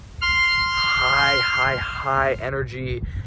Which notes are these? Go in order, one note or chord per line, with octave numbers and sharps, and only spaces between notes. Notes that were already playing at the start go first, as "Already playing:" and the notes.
C6 F6